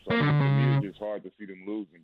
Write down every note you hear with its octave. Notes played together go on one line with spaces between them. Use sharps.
A#3
D3
D3
C#3